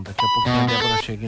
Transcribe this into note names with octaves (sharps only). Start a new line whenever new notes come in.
B5
B2
B3
A4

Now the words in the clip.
daqui a pouquinho a Débora chega